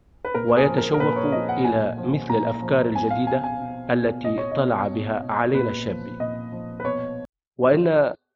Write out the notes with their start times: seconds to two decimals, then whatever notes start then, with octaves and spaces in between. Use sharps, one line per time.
0.25 B4
0.34 A#2 A#4
0.56 G#4
0.67 F3
0.78 A#4
0.94 A#4
1.00 A#2 B4
1.16 C#5
1.32 F3 D#5
1.49 F#5
1.64 A#2 G#5
1.98 F3
2.29 A#2 A#5
2.62 F3
2.95 B2 G#5
3.11 F5
3.27 B2 G#5
3.44 G#5
3.60 B2
3.92 B2
4.25 B2 D#5
4.38 C#5
4.51 D#5
4.57 B2
4.90 B2
5.22 B2
5.55 A#2 B4
5.87 F3
6.20 A#2 D#5
6.52 F3
6.80 B4
6.85 B2 C#5